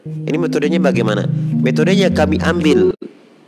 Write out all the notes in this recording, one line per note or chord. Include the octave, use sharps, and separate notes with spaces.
D#3
C4
F#3
C3
D#3
A#3
F#3
F2
F3
F#4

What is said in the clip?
Ini metodenya bagaimana? Metodenya kami ambil